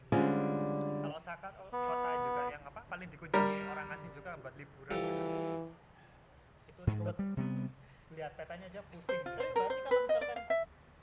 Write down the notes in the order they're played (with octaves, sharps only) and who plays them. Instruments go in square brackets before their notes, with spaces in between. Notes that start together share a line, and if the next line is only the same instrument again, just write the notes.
[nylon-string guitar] D3 G3 G#3 C4 C#4 F4
[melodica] B3
[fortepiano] G3 A#4
[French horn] E3 [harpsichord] F3 G3 A4
[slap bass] G#2
G3
C3 G3 B3
[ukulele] C5
F4
C5
A#4
C5
B4
D#5
D5
F5
E5